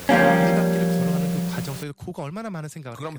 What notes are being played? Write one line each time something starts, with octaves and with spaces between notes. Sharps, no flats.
F3 G3 A#3 C#4